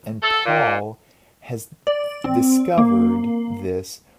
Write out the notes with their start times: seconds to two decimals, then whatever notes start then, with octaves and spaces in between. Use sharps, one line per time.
0.23 A4
0.46 A#2
1.87 D5
2.24 C4
2.78 A#3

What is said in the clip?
And Paul has discovered this